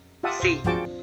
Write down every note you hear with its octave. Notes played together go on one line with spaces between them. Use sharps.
F4 G4 E5 F#5 A5 D#6
C5
F4 F#4 G#4 G5 A5 D6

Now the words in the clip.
Sí,